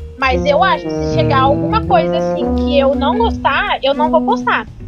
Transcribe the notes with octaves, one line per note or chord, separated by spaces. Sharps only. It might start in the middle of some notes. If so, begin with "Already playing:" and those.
F3
D#3
E3
F3
B3
B3
B3